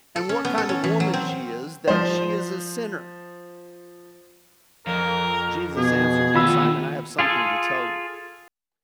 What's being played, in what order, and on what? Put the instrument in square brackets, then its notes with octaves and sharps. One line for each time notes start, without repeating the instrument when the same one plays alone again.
[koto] A4
C#4
B3
A4
C#4
E3
F#3
C4
[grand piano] F3 C5
[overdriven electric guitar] F2 [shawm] A#4
[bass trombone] B2 [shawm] G#4
[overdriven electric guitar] D#2 B3 [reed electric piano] F4 B5 E6
[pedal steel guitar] F4 G#4 A4